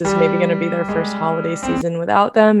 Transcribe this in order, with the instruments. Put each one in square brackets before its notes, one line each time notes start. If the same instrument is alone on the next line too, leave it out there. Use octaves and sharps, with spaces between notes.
[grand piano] G3
G#3
C4